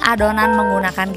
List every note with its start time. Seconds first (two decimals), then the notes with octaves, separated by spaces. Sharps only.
0.21 A5
0.42 B4 A#5 G6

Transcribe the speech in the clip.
adonan menggunakan